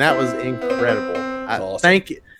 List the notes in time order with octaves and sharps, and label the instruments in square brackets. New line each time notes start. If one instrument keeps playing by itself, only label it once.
[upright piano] C4 E4
B3
C4
B3
C4
C4